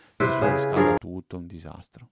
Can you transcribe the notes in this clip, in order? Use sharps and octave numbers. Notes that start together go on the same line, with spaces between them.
C3 E4 B4 C5
C#3 G#4 B4
G2 F3 G#4 A#4